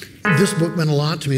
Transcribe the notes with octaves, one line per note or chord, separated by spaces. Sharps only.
G#3 A4 B4